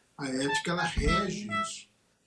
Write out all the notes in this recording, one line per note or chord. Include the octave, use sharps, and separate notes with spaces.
A5
G#5
A3
G#3 E5
E5